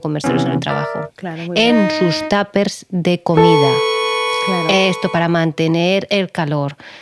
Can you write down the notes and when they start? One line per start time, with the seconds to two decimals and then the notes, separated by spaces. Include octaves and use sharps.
0.24 C3 E3 B3 C#4
0.69 A#4 D5 E5
1.66 D#4
3.37 A4 B4 C#6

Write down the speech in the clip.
comérselos en el trabajo. Claro, en sus tuppers de comida. Claro. Esto para mantener el calor.